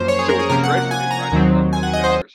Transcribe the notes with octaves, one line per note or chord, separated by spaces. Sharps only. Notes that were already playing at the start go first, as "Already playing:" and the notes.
Already playing: F#2 F3 A#3 C#4 C5
C#5
G#4
A#4
G#4
C3 F3 A#3 C#4 A#4
F#5
F#5
G#5
A#5
D#2 D#3 F#3 C4
G#5
F#5
D#5
C5